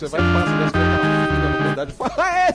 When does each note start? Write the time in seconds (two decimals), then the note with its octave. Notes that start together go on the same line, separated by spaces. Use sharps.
0.18 F2 D4 F4
0.46 D#3 G#3
0.74 F2 D#4 G4
1.03 D#3 G#3
1.30 D2
1.59 D3 G#3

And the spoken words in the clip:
Você vai e passa, já você vê aquela fila no pedágio e fala, ah, é,